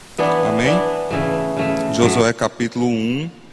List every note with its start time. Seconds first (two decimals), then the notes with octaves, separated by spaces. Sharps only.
0.18 E3 B3 D4
0.64 E3 B3 D4
1.11 C#3 E3 A3
1.57 C#3 E3 A3
2.02 A2 F#3 A3